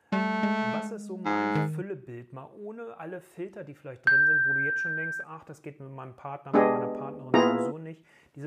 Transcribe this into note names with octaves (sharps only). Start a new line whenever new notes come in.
G3 A3
G#3
G#2
D#3
G6
G#3 B3 D4 G4 G#4 D#5
A#3 B3 E4 F4 G#4 A#5